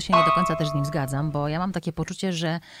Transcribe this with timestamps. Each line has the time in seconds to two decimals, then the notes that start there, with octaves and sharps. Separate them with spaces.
0.12 E5 C6 C#6 D#6